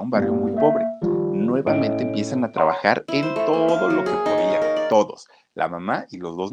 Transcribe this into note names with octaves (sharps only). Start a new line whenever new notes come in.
G2 B2 A#3
A#3 E5
D#3 F3 G3
A2 C#4 D#5 D7
C#5 F#5 A#5 C6
E4
C5
A3
A#3
F5
F#3
G#4
D#4
C#5
F5
A#4
D5